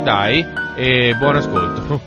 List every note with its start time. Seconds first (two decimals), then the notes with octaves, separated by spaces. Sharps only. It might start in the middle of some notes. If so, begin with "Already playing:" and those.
Already playing: D#3 F#3 A#3 D4
0.24 G6
0.57 F#6
1.12 G6
1.22 D#3 F#3 A3 C4 F#6
1.56 D#6